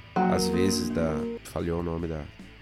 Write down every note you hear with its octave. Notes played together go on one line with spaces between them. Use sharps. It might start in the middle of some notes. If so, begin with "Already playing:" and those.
F#3 A#3
A#4
A#3
D4
A#3
A#4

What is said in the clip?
às vezes da. Falhou o nome da,